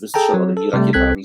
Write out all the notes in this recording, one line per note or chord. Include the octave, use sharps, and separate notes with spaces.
G#4 A4 G5 A5 A#5
F#3
A4
C3 G3 A3
C2 C4 A4 F#6 G#6 B6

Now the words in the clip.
wystrzelonymi rakietami